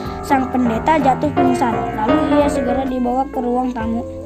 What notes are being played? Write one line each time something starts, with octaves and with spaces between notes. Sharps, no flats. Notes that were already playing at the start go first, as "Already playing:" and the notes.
Already playing: G#1
G#1
E2
E2
C2 F4
C2
F2 D#4
D4
F2
C#4
C#4